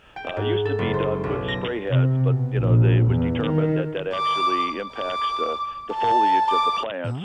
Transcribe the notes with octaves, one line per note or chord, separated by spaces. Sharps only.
G5
G#2
A4
F#1
C5
B1
A#6
C3
B2
A#1
E2
D#3
D6
D6
A5
D6